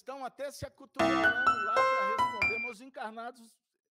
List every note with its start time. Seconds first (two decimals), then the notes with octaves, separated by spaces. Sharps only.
0.99 C2
1.24 F#6
1.47 E6
1.77 C5
2.19 B5
2.42 D7